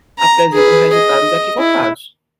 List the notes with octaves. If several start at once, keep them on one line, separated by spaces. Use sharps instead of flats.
A#5
G#4 B4
D#5
E4